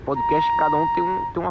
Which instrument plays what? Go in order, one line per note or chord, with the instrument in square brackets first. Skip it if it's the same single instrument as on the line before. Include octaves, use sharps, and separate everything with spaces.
[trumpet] A#5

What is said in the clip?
Podcast, cada um tem, um, tem uma